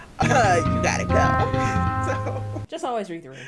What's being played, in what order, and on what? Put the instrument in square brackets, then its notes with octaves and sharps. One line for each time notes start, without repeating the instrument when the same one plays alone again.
[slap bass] A#2 D#3 [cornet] D#4
[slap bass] G#2 C3
F2 A#2
[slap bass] F2 A#2 [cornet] C4
[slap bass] A#2 D#3
G#2 C3
[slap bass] G#2 C3 [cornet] C4
[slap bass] G#2
F2
G#2